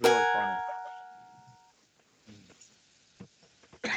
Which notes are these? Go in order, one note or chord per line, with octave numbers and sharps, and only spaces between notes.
A#4 F#5 G#5